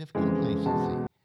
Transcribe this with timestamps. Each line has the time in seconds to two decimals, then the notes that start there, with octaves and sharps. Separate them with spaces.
0.15 F2 C#3 E3 G#3
0.66 E2 B2 G#3 A5